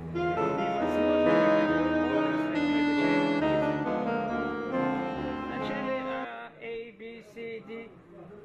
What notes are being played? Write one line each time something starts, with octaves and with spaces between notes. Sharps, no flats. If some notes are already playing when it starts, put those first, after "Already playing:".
Already playing: E2
F4
C#3 E3 G#3 A4
F4
E2 D#4
C#3 E3 G#3
E2
C#3 E3 G#3
E2 D4
C#3 E3 G#3
D2 D#4
D4
D3 F3 G#3 B3
A#3
D2 A#3
D3 F3 G#3 C4
D2
D3 F3 G#3